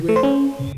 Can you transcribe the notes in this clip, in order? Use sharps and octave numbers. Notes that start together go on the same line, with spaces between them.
A3
C5
C#4